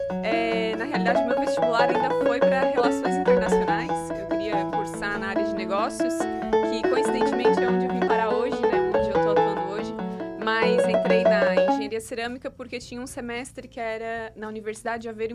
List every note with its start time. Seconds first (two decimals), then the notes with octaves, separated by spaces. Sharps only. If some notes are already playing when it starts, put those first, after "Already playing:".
Already playing: C#5
0.10 F#3
0.32 E4
0.52 F#3
0.73 E4
0.94 F#3
1.08 C#5
1.15 C#4 E5
1.31 C#5
1.37 C#4
1.47 C#5
1.57 E3
1.62 E5
1.79 E3 C#5
1.89 F#4
1.95 A4
2.00 E3
2.10 B4
2.21 C#4 C#5
2.41 F#3 C#5
2.62 C#4 C#5
2.77 B4
2.83 C#4 A4
3.05 F#3 F#4
3.25 F#3 B4
3.37 C#5
3.46 F#3
3.52 A4
3.68 E3
3.89 E3
4.10 E4
4.31 E4
4.52 E3
4.73 E3
4.94 A3
5.15 A3
5.36 E4
5.57 A3
5.78 E4
6.00 E4
6.20 A3 F#4
6.42 A3
6.53 A4
6.63 E4
6.83 E4 F#4
6.96 A4
7.05 A3 F#4
7.21 C#4 A4
7.33 F#4
7.45 F#3 A4
7.57 F#4
7.68 F#3
7.90 F#3
8.02 F#4
8.09 F#3 A4
8.30 B3
8.52 B3
8.63 A4
8.73 E3 F#4
8.94 A3 C#5
9.15 E3 B4
9.36 E3 A4
9.57 E3
9.79 A3
9.99 F#3
10.20 E4
10.42 A3
10.62 F#3 B4
10.78 C#5
10.84 F#3
10.94 E5
11.05 F#3 C#5
11.25 F#3 E5
11.42 F#3 C#5
11.57 C#5
11.68 C#4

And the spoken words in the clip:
é, na realidade, meu vestibular ainda foi para relações internacionais. Eu queria cursar na área de negócios, que coincidentemente é onde eu vim parar hoje, né? Onde eu estou atuando hoje. Mas entrei na engenharia cerâmica porque tinha um semestre que era na Universidade de Aveiro,